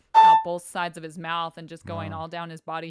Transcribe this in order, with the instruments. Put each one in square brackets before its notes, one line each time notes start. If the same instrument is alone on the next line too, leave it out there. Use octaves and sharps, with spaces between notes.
[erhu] A5